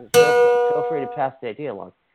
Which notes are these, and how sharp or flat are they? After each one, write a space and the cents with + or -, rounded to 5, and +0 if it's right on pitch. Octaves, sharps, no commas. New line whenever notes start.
B3 -35